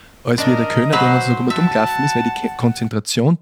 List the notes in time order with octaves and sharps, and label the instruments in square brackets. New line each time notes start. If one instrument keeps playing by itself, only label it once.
[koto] D4 [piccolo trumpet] A#4 [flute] D#5
[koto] F#3 B4 [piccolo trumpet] C5
[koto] E5 [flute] F#5 [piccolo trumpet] A5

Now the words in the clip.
als wie der Kölner, der den ganzen Tag um dumm gelaufen ist, weil die Konzentration